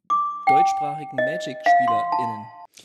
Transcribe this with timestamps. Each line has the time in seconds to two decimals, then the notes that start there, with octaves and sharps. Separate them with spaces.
0.10 D6
0.47 G5
1.18 D#5
1.66 F5
1.88 C6
2.12 A5